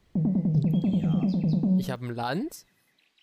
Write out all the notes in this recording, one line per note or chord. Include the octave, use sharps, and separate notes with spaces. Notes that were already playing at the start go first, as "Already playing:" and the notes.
D#3
F#3
E3
D#3
C3
D#3
E3
F#3
E3
D#3
E3
F#3
E3
D#3
E3
F#3